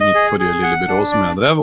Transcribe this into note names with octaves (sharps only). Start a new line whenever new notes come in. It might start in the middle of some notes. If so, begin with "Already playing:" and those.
Already playing: D#5
G#4
G#4
F#5
D4
D5